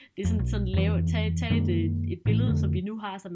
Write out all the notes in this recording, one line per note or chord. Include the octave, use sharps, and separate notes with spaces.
F2
B1
F2 E3
F#2 D#3 G#3 A#3
A1 A2 E3
F2 D3 A3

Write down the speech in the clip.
det er sådan, sådan lave, tag, tag et, et billede, som vi nu har, som